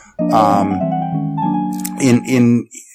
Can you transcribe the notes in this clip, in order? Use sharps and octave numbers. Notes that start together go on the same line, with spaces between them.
F3 A#3 D4 D#5
D#5
C#5
F#3 A3 C4 G5
G#5
F#5
E3 G3 C4 E5
F#5
G5
D#3 G#3 C#4
A5
F#3 A#3 D4 G#5
G#5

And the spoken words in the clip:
Um, in, in,